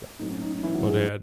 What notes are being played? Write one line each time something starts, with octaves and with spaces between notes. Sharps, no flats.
A2 F#3 C4 D#4
C#4
D#4
D#4
E3 E4
F#3 F#4
G#3 G#4